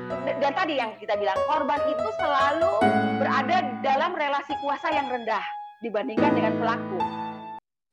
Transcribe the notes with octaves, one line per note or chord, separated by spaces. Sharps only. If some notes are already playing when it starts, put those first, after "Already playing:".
Already playing: B2 F#3 B3
E5
D#5
C#5
C#5
D#5
E5
F#5
E5
E5
A2 G#3 C#4 F#5
G#5
G#5
A2 E3 B3 D#4
A5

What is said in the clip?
dan tadi yang kita bilang korban itu selalu berada dalam relasi kuasa yang rendah dibandingkan dengan pelaku.